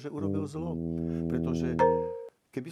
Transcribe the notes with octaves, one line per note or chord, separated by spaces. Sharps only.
G2
E2
A#4 C5 A#5